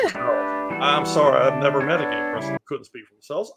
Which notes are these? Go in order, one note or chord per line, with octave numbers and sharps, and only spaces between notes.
A3 D4 G4 B4
E3 G3 B3 F#4 A4
D3 A3 D4
B3 D4 A4 C#5
C#3 G3 C#4 E4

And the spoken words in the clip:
themselves. I'm sorry, I've never met a gay person that couldn't speak for themselves.